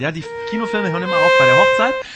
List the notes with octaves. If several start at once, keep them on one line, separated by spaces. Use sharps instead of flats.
A#4
C5